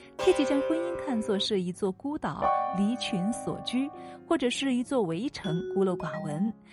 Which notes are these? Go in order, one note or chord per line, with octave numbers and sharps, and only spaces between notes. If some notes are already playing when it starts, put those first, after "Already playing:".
C3 G3 C5
D5 D#5 F#5 G5 C#6
F#4
D#5
G3